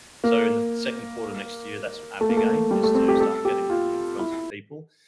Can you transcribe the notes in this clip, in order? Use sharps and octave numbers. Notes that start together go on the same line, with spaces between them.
A#3
A3
A#3
A3
G3
A3
C4
G4
A4
G4
F4
E4